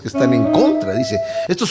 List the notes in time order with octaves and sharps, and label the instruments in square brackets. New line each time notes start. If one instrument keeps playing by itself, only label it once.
[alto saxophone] C#4 [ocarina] E5
[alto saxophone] D#4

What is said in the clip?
que están en contra. Dice, estos